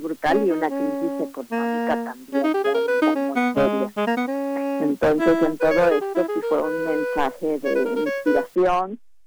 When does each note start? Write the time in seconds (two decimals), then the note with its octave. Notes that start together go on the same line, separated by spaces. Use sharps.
0.29 C#4
0.49 D#4
0.70 C#4
1.52 A#3
2.33 C#4
2.44 D#4
2.54 G4
2.64 G#4
2.74 A#4
2.88 B4
3.01 D#4
3.15 C#4
3.36 B3
3.56 G#3
3.97 G#3
4.07 A#3
4.17 B3
4.28 C#4
5.20 E4
5.61 B4
5.71 C#5
5.81 B4
5.91 G#4
6.01 G4
6.15 E4
6.29 G#4
6.43 A#4
6.63 B4
7.65 C#5
7.75 B4
7.85 A#4
7.96 A#4
8.06 C#5
8.26 B4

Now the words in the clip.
brutal y una crisis económica también muy, muy, muy seria. Entonces, en todo esto sí fue un mensaje de inspiración.